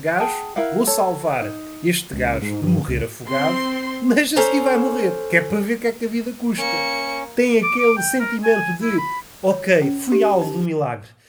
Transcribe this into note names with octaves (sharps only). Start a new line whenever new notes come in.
G#4 F#5 G5 A5
E4 A#4 F5 F#5
A4 C#5
D#4
C#2
G#2
G2
C#2
C4 C6
C#4 A4 C5 A#5
A#3 C#4 C#7
D6
D6
G5
A#4
G#5
E4
B5
C#5
C#4
G4
D#4